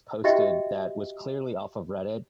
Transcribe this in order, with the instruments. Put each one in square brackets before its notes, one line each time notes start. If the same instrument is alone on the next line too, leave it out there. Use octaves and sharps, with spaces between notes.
[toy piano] F#4 G4 D#5 E5 G5